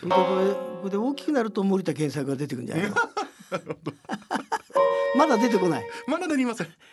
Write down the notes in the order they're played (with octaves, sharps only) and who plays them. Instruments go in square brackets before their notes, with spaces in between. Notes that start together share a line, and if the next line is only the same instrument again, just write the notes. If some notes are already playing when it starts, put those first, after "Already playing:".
[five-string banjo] F#3 C4 C#4
[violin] A#4 [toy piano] C#5 C6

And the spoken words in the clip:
それでこれこれで大きくなると森田健作が出てくるんじゃないの？まだ出てこない。まだ出りません。